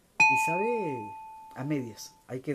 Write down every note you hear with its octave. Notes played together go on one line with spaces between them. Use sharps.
A5 D#7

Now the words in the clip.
Y sabe a medias. Hay que